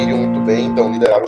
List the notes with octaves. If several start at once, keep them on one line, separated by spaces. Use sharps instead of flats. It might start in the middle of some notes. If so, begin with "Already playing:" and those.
Already playing: A#2 F3 C5